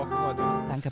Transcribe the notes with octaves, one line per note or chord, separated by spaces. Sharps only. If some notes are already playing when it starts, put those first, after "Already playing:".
Already playing: E2 C3 F3
G4
D2 C3 D#3 F#3 A3 G4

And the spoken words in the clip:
auch immer da. Danke,